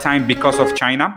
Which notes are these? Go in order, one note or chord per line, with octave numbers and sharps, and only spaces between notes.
C#4
C#4
C#4 G#4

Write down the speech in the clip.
time because of china.